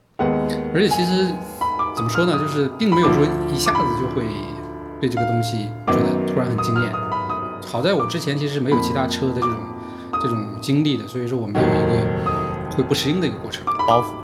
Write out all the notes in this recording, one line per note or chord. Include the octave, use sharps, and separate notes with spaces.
D#2 D#3 G#3 B3 F#5
G#5
B5
D6
D#6
F6
D#6
B5
D2 D3 F3 D6
D6
B5
F5
F#2 D#3 F#3 B3 D6
D#6
F6
D#6
B5
D#6
D6
F2 F3 A#3 B5
D6
D#6
F1 D#2 D#3 F#3
D#6
D6
B5
D6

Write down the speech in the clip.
而且其实怎么说呢，就是并没有说一下子就会对这个东西觉得突然很惊艳。好在我之前其实没有其他车的这种这种经历的，所以说我没有一个会不适应的一个过程包袱。